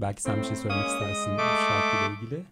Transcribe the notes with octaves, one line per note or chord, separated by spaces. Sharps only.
A2 C4
G#3 A#3 C#4 D#6
G#3 D#5
A3 D6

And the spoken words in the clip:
Belki sen bir şey söylemek istersin bu şarkıyla ilgili.